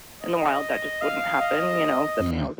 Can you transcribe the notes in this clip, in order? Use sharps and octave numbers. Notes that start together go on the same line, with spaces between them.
D#5
F5
D#5